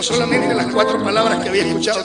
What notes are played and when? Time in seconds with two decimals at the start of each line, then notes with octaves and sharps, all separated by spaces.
0.10 E2
0.31 C3 F3 G#3
0.52 B2
0.73 A3 C4
0.95 G#2
1.16 F3 B3
1.37 F2
1.58 E3 B3 E4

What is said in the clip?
solamente las cuatro palabras que había escuchado